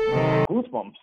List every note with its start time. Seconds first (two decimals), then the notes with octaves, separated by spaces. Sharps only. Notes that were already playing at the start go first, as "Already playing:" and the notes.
Already playing: A4
0.10 C3 D#3 F#3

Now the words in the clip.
goosebumps.